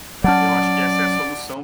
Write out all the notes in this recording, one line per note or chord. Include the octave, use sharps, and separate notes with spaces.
F#3 C#4 D5 F#5 A5 F6